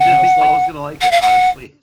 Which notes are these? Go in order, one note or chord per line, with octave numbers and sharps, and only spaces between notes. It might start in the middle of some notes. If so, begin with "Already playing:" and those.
Already playing: F#5
F#5
F5
F#5